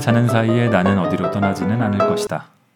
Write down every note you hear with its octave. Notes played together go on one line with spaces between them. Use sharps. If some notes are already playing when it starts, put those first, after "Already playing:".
Already playing: D3
A3 D5
C3 E5
F3 D#5
C3 D5
B3 C#5
D3 D#5
G3 E5
D3 F5
B3
B2
G#3 E5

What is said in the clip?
자는 사이에 나는 어디로 떠나지는 않을 것이다.